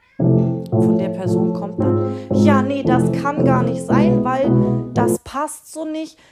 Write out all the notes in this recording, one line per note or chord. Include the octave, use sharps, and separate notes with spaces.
F2 C3 E3 A3
A2 F3 A3
A2 F3 A3
G#2 G#3 C4 F4
G#2 G#3 C4 F4
F2 C3 E3 A3 C4
F2 C3 E3 A3 C4
C2 B2 G#3 B3 E4
C2 B2 G#3 B3 E4
A2 E3 B3 F4 A4